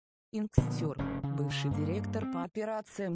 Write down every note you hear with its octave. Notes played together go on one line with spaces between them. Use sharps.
A#2 D3 F3 B3
F1 G2 C#3 C#4
C#3
C#3
G2 A#3
C4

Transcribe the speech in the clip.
Инкстер, бывший директор по операциям